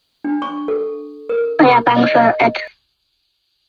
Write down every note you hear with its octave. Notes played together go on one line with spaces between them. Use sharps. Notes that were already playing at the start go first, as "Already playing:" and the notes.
D4
C#6
A4
A#4
D#5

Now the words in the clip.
Og jeg er bange for, at